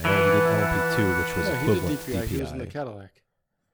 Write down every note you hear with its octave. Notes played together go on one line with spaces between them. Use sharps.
E3 B4 F#5 A5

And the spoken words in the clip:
I know he did LMP two, which was no, he did equivalent DPI. to DPI. He was in the Cadillac.